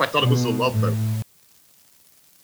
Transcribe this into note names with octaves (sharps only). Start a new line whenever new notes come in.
B2
A2